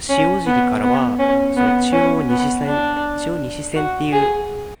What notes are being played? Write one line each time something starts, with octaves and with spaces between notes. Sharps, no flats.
C#4
B3
B3
C#4
B3
C#4
B3
D4
F#4
G#4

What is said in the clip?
塩尻からは、その中央西線、中央西線っていう、